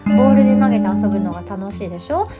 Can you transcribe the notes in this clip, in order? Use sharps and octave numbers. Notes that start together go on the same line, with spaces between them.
G#3 D4 D5